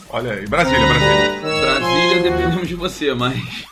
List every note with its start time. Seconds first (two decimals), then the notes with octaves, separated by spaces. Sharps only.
0.64 D2 C4 B4 A#5
1.01 G3
1.43 D#3 C#5 E6
1.80 F3 G#5 C6
2.19 D#2 F#4